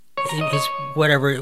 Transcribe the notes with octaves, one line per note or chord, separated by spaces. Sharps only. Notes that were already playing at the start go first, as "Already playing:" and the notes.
C#5
A#5
D#5
C#5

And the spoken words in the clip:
He- He's whatever.